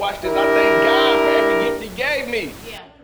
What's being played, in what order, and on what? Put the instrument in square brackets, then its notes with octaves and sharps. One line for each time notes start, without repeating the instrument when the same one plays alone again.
[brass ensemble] D4 E4 G4 A#4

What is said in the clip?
Watch this. I thank God for every gift He gave me. Yeah.